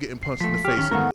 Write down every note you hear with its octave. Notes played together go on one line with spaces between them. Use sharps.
C7
F3 A3 B6
G4 C#5 F6
D#3 C#4
D#3 A3 B3 A#4 F#5